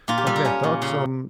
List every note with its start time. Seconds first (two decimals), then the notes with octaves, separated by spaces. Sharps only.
0.08 A#2 F4
0.18 G4
0.27 G3 A4
0.36 A#4
0.45 C#4 C#5
0.64 A#2
0.82 C#3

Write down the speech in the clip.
et vedtak som,